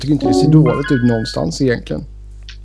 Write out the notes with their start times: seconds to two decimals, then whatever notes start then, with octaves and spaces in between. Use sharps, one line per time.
0.22 C#4 D4 F#4
0.42 D#3
0.66 C6 D#6 F6
0.84 F#6 G#6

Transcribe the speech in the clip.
tycker inte det ser dåligt ut någonstans egentligen.